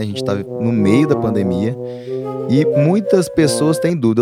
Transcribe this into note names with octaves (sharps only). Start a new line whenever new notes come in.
C3
B2
D#3 F#4
A#2
B2
B2
C3 G4
G#4
A4
A#4
C5 D5
B4 C#5
A#2 C5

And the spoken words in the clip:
A gente está no meio da pandemia e muitas pessoas têm dúvida.